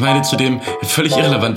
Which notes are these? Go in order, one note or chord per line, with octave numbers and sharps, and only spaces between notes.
E5 G5 A#5 C#6 D6
C#5
F4 G#4 A4 F#5
F#4 A4 C5 E5 G5 C6
D#4 G4 A#4 C5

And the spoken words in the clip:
meine zu dem, völlig irrelevant,